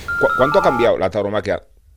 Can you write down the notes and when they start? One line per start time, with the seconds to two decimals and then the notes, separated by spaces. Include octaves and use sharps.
0.08 F6
0.18 F6
0.30 E6
0.40 D6
0.52 A5
0.63 G#5